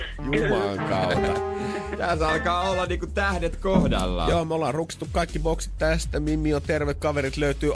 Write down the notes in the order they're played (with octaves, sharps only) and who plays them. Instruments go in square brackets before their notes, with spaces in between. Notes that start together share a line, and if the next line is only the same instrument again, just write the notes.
[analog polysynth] D3
C3 D#3 A3
[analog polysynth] G#3 [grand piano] G4
[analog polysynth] A3 C4 [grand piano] A6
[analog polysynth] F5 A5
[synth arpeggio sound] C#2 E3 F3 G3 G#3 B3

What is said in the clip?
Jumalan kautta. Tässä alkaa olla niinku tähdet kohdallaan. Joo, me ollaan ruksittu kaikki boksit tästä. Mimmi on terve, kaverit löytyy.